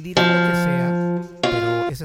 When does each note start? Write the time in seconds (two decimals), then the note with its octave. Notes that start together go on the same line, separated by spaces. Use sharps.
0.17 F3
1.43 F4